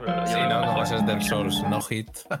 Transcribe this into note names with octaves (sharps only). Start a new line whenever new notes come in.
F3 C5
D3
A5
D3 G#5
A5
G#3 G#5
D3
A5
D3 G#5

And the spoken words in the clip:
Pero yo Sí, ¿no? Como mejor esos Dark Souls, no hit.